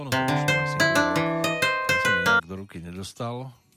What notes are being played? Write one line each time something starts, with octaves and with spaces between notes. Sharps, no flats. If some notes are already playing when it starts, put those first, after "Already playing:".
C3
D3
C5
E4
D4
E3
D#5
C5
C5
B4
A#3